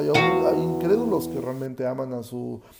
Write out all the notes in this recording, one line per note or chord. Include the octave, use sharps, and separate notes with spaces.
E2 F#4 F5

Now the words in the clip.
Hay, hay, incrédulos que realmente aman a su